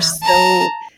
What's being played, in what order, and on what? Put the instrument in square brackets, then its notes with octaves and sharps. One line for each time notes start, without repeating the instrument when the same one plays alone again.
[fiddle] A5 A#5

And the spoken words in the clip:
so